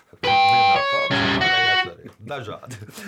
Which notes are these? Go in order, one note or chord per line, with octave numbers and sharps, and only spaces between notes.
B4 G5
C#5
G3 C#4
F#4